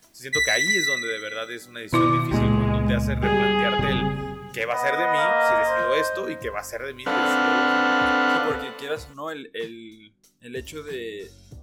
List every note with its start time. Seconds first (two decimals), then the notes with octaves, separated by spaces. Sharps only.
0.33 B6
1.93 B2 D#3 E4 D6
2.31 C#2 A#2 G#3 B3
3.23 G3 G#4
3.79 F#1 C3 G3
4.72 B3 D#5
5.17 A#3
5.68 C5
7.06 C4 D4 A4 B4 F5 F#5